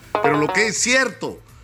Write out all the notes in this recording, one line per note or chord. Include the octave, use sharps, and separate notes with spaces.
G#3
A#3
G#3
F#3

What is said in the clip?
Pero lo que es cierto